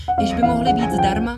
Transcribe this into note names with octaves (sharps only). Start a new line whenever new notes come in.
F#5
F2 F5
E3 F5
C#3 F#5
G#5
F3
G5